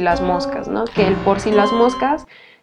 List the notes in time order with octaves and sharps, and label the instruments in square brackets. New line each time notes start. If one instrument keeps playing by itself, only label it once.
[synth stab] A#1 [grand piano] C4 [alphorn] C#4
[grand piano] D1 A#1 [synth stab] F3 D#4 [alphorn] G3
[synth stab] B3 [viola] C4 C6 [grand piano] C#5